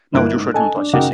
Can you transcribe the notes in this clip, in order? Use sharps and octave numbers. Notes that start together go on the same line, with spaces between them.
G1 A#3 E4 F#6 D7
G#2
A4 D#5 G#5 A5
D4
C#3 D#4 F#4 A#4 G5 D6